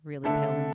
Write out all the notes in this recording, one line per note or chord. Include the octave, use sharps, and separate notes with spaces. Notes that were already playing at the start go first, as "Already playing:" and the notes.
D3 A3 D4 A4 E5